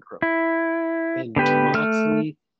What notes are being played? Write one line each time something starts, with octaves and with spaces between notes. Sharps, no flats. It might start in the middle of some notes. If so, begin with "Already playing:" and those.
E4
D3 B3 G4 B4
A3 F6